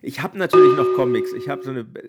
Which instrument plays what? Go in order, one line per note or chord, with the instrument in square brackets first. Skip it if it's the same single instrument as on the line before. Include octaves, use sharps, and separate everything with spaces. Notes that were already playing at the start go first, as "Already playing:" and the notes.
[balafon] F#4